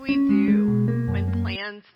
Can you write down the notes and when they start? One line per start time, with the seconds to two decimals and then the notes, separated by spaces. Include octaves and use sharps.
0.09 C#4
0.29 G#3
0.48 G#3
0.68 B2
0.88 A#3
1.08 F#2
1.28 A#3